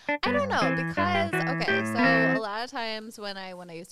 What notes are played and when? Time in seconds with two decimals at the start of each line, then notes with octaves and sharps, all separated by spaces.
0.09 D4
0.26 G2 B3
0.62 E3 C4
0.97 G2 D4
1.15 G4
1.33 E3 F#4
1.68 A2 G4
1.99 B3
2.04 E3 C4